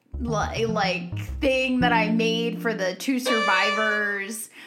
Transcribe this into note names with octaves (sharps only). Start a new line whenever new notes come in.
C#2
D#3
D#2
C3
F3
F3
G#2
C2
F3 D4
D5